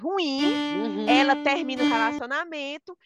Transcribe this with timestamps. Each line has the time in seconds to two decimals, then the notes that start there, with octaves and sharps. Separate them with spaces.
0.39 D4
1.07 D4
1.78 D4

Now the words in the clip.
ruim, Uhum. ela termina o relacionamento,